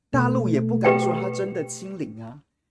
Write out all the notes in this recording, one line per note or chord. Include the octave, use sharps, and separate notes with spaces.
B2 A3
G4 B4 G5